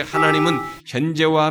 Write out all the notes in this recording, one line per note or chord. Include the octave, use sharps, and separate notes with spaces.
G4 G#5 E6 B6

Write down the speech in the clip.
하나님은 현재와